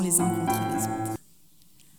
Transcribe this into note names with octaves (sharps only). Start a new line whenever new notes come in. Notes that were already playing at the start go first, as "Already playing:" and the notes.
Already playing: F3
A2 F#5
A2 G5
A2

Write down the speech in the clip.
les uns contre les autres.